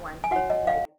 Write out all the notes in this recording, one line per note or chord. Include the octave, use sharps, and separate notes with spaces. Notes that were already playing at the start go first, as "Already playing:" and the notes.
G#5
F#4 C#5 F#5
D#5
F5